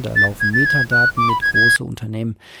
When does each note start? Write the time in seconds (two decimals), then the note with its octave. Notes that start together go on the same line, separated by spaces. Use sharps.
0.16 A6
0.40 G#6
0.53 A6
0.66 G#6
0.91 F#6
1.17 D6
1.29 B5
1.42 G#6
1.54 G#6